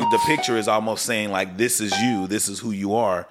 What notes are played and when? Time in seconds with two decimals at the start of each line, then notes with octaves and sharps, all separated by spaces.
0.02 A#5
0.38 F#5
1.92 G5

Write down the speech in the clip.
you the picture is almost saying like this is you, this is who you are,